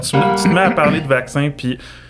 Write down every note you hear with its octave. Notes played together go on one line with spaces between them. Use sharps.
G3 A#3 F#5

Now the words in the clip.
tu, tu te mets à parler de vaccins, puis